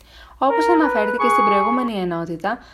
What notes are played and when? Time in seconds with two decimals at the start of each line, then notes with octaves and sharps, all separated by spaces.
0.49 A#4
0.81 B4
1.20 G#4 C#6